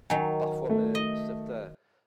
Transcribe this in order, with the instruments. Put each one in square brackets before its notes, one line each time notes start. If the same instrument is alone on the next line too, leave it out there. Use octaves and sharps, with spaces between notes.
[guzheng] D#3 F#3 [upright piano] G#5
[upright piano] A3
[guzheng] D#5